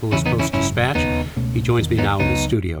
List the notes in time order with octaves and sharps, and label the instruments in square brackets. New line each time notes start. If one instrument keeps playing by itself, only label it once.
[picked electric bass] E1 E2 C#3 E3 [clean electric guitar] C#4 E4
[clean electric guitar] B3 D#4
C#4 E4
[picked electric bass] G#1 F#2 C#3 [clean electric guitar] C#4 E4
[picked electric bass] E1 D#2 C#3 [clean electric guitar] B3 D#4
[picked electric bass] C#2 B2 A3 C#4
E1 E2 D#3
[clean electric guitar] B3 D#4
[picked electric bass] C#2 C#3 F#3 [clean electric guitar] B3 D#4